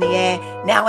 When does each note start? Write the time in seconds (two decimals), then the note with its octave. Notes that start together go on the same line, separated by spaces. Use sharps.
0.02 G#2 B4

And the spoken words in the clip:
the air. Now,